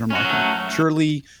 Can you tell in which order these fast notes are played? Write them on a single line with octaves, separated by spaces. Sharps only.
C#4 F#4 F3 F#3 A3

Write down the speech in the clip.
or marketing. Surely,